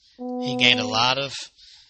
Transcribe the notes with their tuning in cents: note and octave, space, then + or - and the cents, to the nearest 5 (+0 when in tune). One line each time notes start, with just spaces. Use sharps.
B3 +15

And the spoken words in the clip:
he gained a lot of